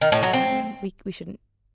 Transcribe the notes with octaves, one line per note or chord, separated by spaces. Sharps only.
D#3
A2
F#3
C4